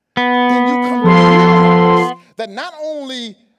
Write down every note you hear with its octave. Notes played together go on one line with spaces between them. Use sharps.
B3
F3 A4 C6